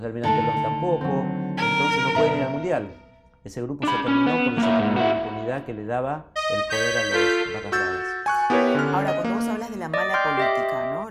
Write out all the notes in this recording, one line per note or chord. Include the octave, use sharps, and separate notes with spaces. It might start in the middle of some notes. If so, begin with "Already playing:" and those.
D3 D#3 A3 A5 A6
F#3 C4
A#4
B2 E5 A#5
D4 B5
C#4
B3
A#3 E4
G#2
E4 F#4
D#5
C#5 G6 B6
F4 A4
F#4 E6 G6 A6
G#5 C#6 F#6
B3 E4 G4 A#4 B4 C#5
D3 C#4 F6
D#5
A#3
D5 D#5 D6
G5 C6 D6 F6 G6
G4 D#5 E5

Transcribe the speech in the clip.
de Almirante Brown tampoco, y entonces no pueden ir al Mundial. Ese grupo se terminó porque se terminó la impunidad que le daba el poder a los barras bravas. Ahora, cuando vos hablas de la mala política, ¿no?